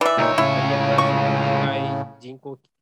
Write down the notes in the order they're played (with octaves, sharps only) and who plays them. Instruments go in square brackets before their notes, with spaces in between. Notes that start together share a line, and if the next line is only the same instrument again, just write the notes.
[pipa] E3 E5 [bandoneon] D5
[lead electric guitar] C#2 C#5 [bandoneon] A#2 D#4
[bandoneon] A2 C#3 [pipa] E4
[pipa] C#6